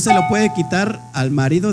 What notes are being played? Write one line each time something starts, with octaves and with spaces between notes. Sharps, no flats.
F#5 A5 D#6